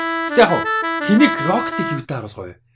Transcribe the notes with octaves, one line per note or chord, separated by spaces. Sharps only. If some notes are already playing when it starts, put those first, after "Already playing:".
Already playing: E4
D4
E4
A4
E4
D4
E4
E4
E4
E4